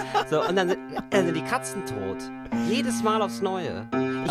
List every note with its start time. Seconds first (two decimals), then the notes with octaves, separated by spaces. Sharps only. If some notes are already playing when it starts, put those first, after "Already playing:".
Already playing: C3
1.12 C3
2.52 A#2
3.92 C3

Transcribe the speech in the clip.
So, und dann dann sind die Katzen tot. Jedes Mal aufs Neue. Ich